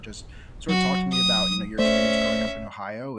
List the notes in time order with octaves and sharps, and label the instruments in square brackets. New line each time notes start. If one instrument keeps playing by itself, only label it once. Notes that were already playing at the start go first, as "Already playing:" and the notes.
[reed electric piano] F#3 [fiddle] F#4
[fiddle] D#6
[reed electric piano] A3 C5 D5 [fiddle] C#4 E5